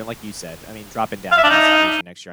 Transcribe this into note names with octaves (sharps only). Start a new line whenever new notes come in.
F5
E5
D4
D#4